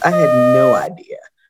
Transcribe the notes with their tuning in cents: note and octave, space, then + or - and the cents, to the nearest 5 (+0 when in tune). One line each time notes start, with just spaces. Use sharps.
D#5 -25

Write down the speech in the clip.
I had no idea